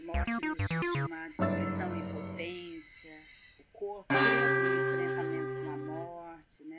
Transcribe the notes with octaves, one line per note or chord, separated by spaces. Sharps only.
C#2
A#3
D#4
G2
E3
F4
C#3
F#1 G2 C#5 E5 E6 A6
C3 G4